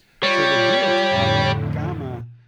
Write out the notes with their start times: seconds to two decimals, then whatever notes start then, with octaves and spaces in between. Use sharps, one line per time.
0.23 G3 F4 C#5
1.09 F2 A2 D3